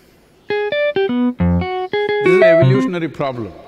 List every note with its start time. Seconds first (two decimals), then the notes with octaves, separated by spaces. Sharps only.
0.50 G#4
0.72 D5
0.96 G4
1.09 B3
1.40 F2
1.61 F#4
1.93 G#4
2.09 G#4
2.26 F#4
2.42 E5
2.62 C3
2.74 C4